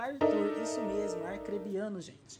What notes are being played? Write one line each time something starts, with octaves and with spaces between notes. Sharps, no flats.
D4 D#4 A4 A#4 D#5 E5